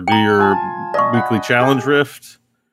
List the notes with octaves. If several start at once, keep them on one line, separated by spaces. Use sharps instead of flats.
G5 A#5
F4 G#5 A5
D5 D#5 F5 C#6
F#5 B5
G4 G#4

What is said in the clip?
Do your weekly challenge rift,